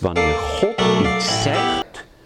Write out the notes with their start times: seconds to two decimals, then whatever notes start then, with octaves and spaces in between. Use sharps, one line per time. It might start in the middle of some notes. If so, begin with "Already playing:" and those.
0.16 A#3 A4 D5 F5
0.78 B1 A3 D4 A4 A#4
1.04 D5 F5
1.28 A1 E4
1.54 B3 E4 G4 E5